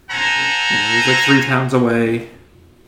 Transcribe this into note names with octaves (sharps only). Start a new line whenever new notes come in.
A4 C5 F#5 G#5 A#5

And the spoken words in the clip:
you know it was like three towns away